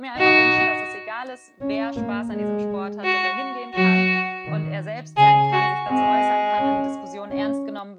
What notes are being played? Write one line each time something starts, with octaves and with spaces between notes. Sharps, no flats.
D#4 F#4
C#4
A#3
G#3
F#4
F#3 F#4
D#3
C#3 G#4
F#4
G#3 C4
C#4
C#4